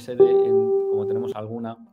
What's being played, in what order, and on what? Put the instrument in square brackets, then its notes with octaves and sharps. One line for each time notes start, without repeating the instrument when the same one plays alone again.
[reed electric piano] G4